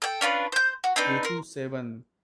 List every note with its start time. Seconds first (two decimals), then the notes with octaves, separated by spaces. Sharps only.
0.02 A4 G5
0.21 C#4 D4 F4 B4
0.52 C5 G6
0.84 F#4
0.96 C4 D4 D#4 B4
1.23 A#4 C6